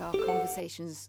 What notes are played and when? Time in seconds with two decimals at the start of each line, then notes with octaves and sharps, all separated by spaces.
0.14 G4
0.19 A4
0.24 C5
0.28 F#5